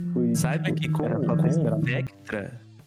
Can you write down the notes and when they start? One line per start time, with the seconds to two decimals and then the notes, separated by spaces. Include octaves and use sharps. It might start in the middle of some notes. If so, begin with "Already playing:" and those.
Already playing: F3
0.35 D#3
0.85 D#3
1.23 F3
1.33 D#3
1.83 C3